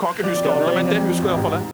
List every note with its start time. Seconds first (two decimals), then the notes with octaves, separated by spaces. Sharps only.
0.22 F3 D5
0.37 F2
0.51 C3
0.66 F2
0.80 F3
0.95 F2
1.08 F3
1.22 A1
1.37 G#2